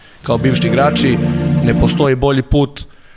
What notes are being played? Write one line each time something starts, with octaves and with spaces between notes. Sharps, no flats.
E2 D3 F3 A#3 D4